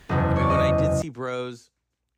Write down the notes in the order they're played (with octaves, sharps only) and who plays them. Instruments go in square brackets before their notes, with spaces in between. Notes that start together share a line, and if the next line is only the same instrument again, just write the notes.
[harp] F#1 E2 C3 D#5
C#5
D5
D#5